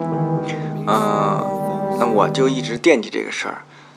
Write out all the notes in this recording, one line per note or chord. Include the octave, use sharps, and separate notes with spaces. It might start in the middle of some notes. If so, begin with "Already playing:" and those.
Already playing: D#3 E3 G#3 B3
D#3
D#3
G#3
G3 B3
D#3
D#3
G#3
B3
D#3
B3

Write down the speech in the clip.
嗯，那我就一直惦记这个事儿，